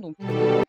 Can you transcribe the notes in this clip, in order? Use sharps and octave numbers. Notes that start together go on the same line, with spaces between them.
B2 G3 A4